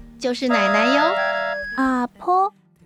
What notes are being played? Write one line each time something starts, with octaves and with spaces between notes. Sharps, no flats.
D5 E5 F5 A#5 D#6 G#6
G5 G#6
G#6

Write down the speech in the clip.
就是奶奶哟。阿婆，